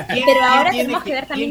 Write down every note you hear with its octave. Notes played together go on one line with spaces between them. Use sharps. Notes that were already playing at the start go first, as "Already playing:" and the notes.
B5